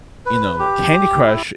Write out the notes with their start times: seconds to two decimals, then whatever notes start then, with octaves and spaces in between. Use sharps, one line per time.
0.26 B4
0.59 G4
1.27 E4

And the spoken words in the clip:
you know, Candy Crush.